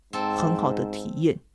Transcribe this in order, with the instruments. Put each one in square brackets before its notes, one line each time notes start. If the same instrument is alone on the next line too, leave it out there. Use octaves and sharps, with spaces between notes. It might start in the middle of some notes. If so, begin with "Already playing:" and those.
[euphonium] G#2 [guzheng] C4 A4